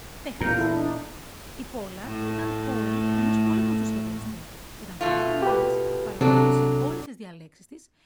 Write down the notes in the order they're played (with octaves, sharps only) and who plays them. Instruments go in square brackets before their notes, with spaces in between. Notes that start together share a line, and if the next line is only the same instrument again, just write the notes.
[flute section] C#4
[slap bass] E2 A#2 [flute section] F4 F5 G6 [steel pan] A#4 A#5
[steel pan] E4 A4
[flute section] D4 D#4
[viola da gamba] A2 A3
[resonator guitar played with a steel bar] B2 A3 F4
[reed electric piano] G4 B4
[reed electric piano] C3 A4 [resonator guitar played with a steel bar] F#3 D4